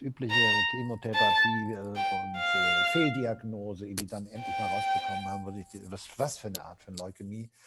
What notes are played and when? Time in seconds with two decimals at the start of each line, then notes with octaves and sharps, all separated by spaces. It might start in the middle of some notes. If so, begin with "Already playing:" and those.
0.31 A#5
1.14 A5
1.95 G5
2.37 F5
4.42 G5